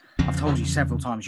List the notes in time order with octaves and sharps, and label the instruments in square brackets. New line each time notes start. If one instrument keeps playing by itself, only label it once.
[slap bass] E2 C#3 F3 C4